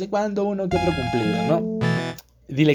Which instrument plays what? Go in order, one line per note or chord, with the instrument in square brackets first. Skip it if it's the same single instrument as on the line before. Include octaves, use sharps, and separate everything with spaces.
[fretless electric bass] G#1 F2 E3 [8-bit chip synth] F5 G#5
[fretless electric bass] F3 [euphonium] A3
[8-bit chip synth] B2 E3 A6